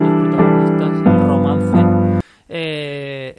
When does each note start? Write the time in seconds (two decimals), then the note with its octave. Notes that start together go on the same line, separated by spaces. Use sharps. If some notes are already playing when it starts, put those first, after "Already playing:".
Already playing: E3 G3 D4 A4
0.38 E3 G3 D4 A4
1.06 G2 F3 B3
1.73 G2 F3 B3